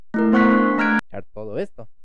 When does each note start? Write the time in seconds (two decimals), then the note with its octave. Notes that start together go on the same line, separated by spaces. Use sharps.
0.14 A3 E4 A#4
0.32 B3 C5 F#5 C#6 F#6 B6
0.51 D4
0.78 A3 A#5 F6 F#6 G#6 D7